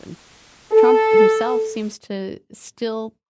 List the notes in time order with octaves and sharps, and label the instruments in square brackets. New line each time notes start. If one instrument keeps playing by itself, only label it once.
[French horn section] A4